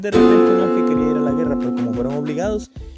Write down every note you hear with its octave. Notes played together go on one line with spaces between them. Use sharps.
B3 C#4 F4 F#4 A4 C5